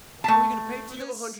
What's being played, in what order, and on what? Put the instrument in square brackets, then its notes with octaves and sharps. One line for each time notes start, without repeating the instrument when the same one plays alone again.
[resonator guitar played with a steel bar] A3 A5